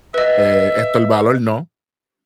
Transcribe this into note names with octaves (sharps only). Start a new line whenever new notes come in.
B4 D#5 E5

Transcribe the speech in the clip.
eh, esto el valor no,